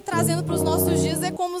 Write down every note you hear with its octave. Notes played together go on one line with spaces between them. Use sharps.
A2 D#3
F#2 D#4
D#3